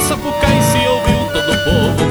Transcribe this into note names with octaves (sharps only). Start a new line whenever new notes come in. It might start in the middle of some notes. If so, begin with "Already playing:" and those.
D5 A#5
D5 F#6